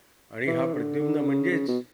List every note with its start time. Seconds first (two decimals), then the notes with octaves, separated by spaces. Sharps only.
0.47 E3
0.74 D3
1.00 D3
1.26 C#3
1.51 C#3
1.68 B2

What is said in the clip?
आणि हा प्रद्युम्न म्हणजेच